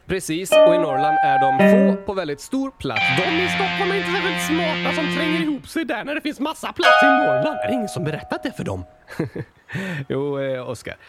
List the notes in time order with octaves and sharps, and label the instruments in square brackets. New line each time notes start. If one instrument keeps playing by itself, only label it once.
[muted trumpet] D4 [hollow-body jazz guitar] D#5
[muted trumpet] G5
[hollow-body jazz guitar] G3 D#5
[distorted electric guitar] F3 G5
[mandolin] D#5 F5 F#5 G#5